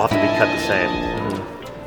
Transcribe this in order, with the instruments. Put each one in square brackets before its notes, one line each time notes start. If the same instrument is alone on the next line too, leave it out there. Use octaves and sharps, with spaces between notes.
[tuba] A#1 [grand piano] D4 A#6 [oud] E4 [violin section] D#5 G#5 A5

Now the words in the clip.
have to be cut the same. Mm-hmm.